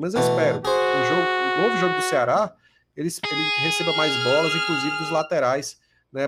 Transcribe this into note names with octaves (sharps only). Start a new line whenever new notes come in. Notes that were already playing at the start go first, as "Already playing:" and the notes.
B2 E3 A3
F#4 G#4 C5
G#4
F6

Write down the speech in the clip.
menos eu espero. Com o jogo, o novo jogo do Ceará, ele, ele receba mais bolas, inclusive dos laterais, né?